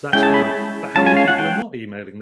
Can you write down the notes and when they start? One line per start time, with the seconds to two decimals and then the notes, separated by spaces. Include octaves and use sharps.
0.13 G#3 C#4 E4 G#4 G5
0.23 A5
0.34 B5
0.96 G#3 C#4 F4 A5
1.06 G#5
1.17 F5
1.28 F#5
1.38 G5